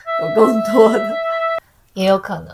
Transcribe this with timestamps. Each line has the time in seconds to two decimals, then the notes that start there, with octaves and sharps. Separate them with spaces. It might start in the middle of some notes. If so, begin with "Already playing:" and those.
0.07 E5
0.42 E5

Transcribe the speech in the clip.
有更多的，也有可能。